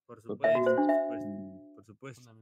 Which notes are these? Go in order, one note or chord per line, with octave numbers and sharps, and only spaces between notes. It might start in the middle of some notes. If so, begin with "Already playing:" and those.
E5
F#4
C5
D4
E5